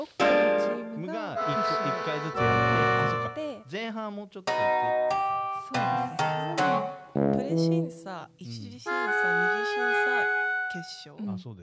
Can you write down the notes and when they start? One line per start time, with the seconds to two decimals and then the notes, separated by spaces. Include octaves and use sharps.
0.20 F3 G3 G#3 A#3 D4 F4
1.35 G#3 A3 B3 E5
2.35 C#2 F#2 A#2 F#4 A#4 C5 D5 E6
4.47 B2 D#4
5.10 G4
5.74 B2 F3 C4
6.19 D#3 A4
6.58 D3 F#3 C4 C#4
7.15 C#2
7.50 E3
8.87 F4 G#4
9.07 F#5
9.79 F#5